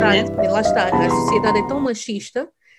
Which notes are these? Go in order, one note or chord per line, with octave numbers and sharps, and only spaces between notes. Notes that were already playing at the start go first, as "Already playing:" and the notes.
Already playing: G2 E3 G3 D5 E5
D5 E5
D#5 F5
C3 E3 G#3 B3 A5 B5
A#5 C6
A#5 C6
A#5 C6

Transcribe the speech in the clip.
Né? Lá está. A sociedade é tão machista